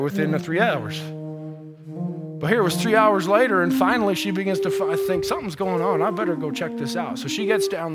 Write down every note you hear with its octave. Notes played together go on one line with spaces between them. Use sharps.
G3
F3
F3
D#3
D#3
F3
D#3
D#3
D#3
F3
C4
D#4
F4
D#4
C4
C4
D#4
G4
A#4
A#4
G4
F4
D#4
C4
A#3
C4
C4
D#4
G4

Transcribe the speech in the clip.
within the three hours. But here it was three hours later, and finally she begins to think something's going on. I better go check this out. So she gets down